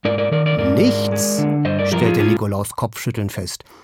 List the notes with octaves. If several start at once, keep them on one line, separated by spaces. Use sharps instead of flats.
G#2 A#4 D5
A#4 D5
D#3 A#4 D5
A#4 D5
G#2 A#4 D5
G#3
G#3
D3
G2 C5 D#5
A#4 D5
F3 G4 A#4
F4 G#4
G#3 F4 G#4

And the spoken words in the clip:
Nichts, stellte Nikolaus kopfschüttelnd fest.